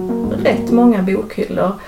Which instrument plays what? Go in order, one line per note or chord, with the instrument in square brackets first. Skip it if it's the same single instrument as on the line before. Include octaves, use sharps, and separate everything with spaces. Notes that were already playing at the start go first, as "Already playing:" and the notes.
Already playing: [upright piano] F#3
A#3
G#2
F#3
A#3
F#3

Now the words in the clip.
rätt många bokhyllor.